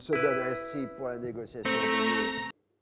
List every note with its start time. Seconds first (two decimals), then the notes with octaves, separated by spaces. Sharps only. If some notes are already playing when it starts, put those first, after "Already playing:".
0.13 E4 B4
1.66 A3 C4 A#5